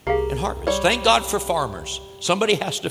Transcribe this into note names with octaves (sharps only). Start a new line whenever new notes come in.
C2 A#3 G4 G#4 F5
G3 C#5